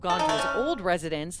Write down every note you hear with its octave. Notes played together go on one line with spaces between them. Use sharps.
A4
D#4
A3
C#4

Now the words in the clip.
gone to his old residence